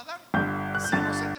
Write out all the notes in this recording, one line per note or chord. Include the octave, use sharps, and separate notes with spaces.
G1 G2 D3 G6
F#6
G6
G1 G2 D3 A6